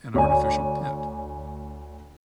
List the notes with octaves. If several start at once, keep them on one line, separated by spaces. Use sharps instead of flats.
D2 C#5 D5 G#5